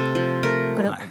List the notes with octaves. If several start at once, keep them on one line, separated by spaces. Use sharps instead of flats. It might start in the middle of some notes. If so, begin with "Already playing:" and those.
Already playing: C3 A3 F4 A4
F3
A3 A#4